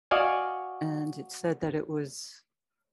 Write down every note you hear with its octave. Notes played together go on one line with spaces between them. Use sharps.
F#4 D5 D#5 F5 G#5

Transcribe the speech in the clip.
and it said that it was